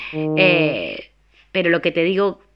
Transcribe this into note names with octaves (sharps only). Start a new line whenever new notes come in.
D#3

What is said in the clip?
pero lo que te digo